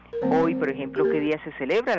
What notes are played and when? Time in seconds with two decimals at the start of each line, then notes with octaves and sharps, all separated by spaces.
0.13 A#4
0.22 D#3 G3 A#3 C4 C5
0.96 G4
1.04 A#3 A#4